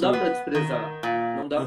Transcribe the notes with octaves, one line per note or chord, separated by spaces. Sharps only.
B3
D#3
A#2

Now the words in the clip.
dá para desprezar. Não dá uhum.